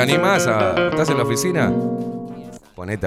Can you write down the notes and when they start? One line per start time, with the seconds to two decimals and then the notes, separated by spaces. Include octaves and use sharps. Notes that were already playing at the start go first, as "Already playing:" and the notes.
Already playing: A#2 F#3 A#3 F4
0.12 F3
0.35 F3
0.60 F#3
0.77 F3
0.92 D#3
1.08 C#3
1.56 B2 F#3 A#3